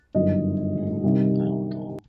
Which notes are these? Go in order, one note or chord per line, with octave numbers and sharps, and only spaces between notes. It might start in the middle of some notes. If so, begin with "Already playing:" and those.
G1 F#2 D#3 D#5
C2 C3 D#3 G3